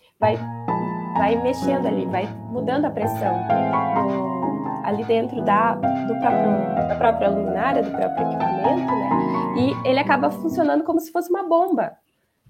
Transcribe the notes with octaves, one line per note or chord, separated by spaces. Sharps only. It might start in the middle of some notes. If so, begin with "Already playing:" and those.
A#2 G#5 A#5
F3 G#3 A5 B5
F2 G#5 A#5
C#3 F#3 B3
A2
E3 G#3 C#4
A2 G5 A5
F#5 G#5
E3 G#3 C4 F5 G5
B5 C#6
C3 A#5 C6
D#3 G#3 C#4 G#5 A#5
G5 A5
A2 F#5 G#5
E3 G3 B3
C3 F5 G5
G5
E3 G#3 B3 E5 F#5
E2 D#5 F5
D5 E5
C#3 F3 D5 E5
E5 F#5
E5
C#3 D#5 F5
E5 F#5
E3 A3 C4 F#5 G#5
G#5
G5 A5
C3 G#5 A#5
A5 B5
D#3 F#3 A#3 C#4 A#5 C6
B5 C#6
A#2
G3 B3
C3